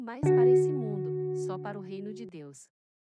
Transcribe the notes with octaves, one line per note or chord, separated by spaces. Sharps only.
D3 F#4